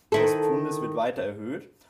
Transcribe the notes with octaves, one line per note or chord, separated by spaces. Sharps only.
D#3 E4 A4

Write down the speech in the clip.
des Pfundes wird weiter erhöht.